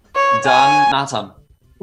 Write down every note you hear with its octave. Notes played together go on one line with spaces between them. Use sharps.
C#5
G#5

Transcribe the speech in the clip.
dann Nathan.